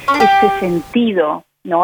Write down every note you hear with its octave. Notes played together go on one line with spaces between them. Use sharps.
C#4
D4
G4